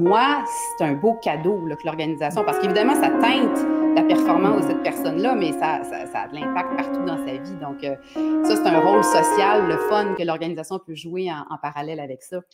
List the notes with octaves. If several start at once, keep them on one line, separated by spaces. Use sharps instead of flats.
A#4
G#4
F#4
F4
D#4
C#4
C4
C4
C#4
D#4
D#4
C4
C#4
D#4
F4
C#4
F4
C4
C#4
D#4
F4
A#4
C5
A#4
G#4
F#4
G#4
A#4
A#4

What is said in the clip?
moi, c'est un beau cadeau là, que l'organisation, parce qu'évidemment, ça teinte la performance de mm-hmm. cette personne-là, mais ça, ça, ça, a de l'impact partout dans sa vie. Donc, euh, ça, c'est un rôle social, le fun que l'organisation peut jouer en, parallèle avec ça.